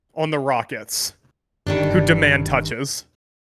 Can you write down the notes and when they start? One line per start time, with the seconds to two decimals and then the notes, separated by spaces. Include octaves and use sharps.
1.67 G1 D#3 G3 D4